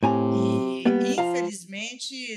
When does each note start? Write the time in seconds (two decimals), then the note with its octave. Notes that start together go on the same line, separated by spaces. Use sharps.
0.03 A2 C3 G#5 A#5
0.85 G3 A#3 B3
1.18 F3 F5 A#5